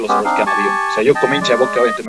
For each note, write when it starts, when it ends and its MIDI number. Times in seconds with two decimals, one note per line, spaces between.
0.08 0.20 56
0.08 0.20 59
0.08 0.20 61
0.08 0.20 67
0.25 0.44 60
0.25 0.44 62
0.25 0.44 63
0.25 0.44 77
0.46 0.99 67
0.46 0.99 80
0.46 0.99 81
0.46 0.99 85
1.15 1.39 75
1.15 1.39 79
1.15 1.39 81
1.41 1.75 56
1.41 1.75 74
1.75 1.96 75